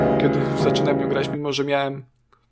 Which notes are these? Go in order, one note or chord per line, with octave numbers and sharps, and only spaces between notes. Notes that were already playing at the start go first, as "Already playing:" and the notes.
Already playing: D2 C#3 E3 G3 D#5
D2 C#3 E3 G3